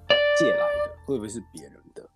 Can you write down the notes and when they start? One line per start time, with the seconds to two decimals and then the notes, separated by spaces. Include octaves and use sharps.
0.10 D5